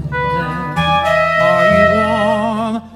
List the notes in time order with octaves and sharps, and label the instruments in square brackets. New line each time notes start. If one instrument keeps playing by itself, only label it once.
[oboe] B4
B3
[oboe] D5 [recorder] G#5
[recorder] D#5 [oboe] E5